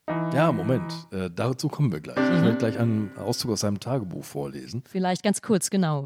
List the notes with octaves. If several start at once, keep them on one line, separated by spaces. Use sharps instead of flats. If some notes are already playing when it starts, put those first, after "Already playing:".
E3 D#4
C3 D4